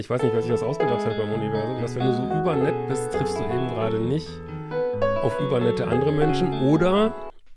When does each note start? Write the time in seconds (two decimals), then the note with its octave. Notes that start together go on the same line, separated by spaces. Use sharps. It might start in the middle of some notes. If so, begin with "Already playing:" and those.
0.19 B3 A4
0.43 E3
0.50 A4
0.64 E4
0.80 G#4
0.87 G#3
1.10 G#3
1.32 C#2
1.55 D#4
1.78 B2
2.00 G#3 F#4
2.23 E2
2.30 F#4
2.45 C#4
2.53 A4
2.61 G#4
2.67 B2
2.90 B3 A4
3.13 F#2 G#4
3.21 A4
3.36 E4
3.51 F#4
3.58 E3
3.80 F#3 A4
4.03 E2
4.26 E2
4.49 D#3
4.71 B3 B4
4.93 G#2
5.02 C#5
5.16 E4
5.31 B4
5.39 F#3
5.61 F#3 A4
5.85 E2
5.92 G#4
6.07 C#4
6.22 F#4
6.29 C#3
6.52 A3
6.74 F#2
6.96 E4